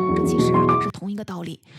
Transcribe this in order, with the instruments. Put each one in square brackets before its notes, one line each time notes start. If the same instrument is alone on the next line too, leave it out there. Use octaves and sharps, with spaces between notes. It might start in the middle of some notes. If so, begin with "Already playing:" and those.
Already playing: [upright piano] F#3 C#6
E2
E2
B2
E2 C6
D6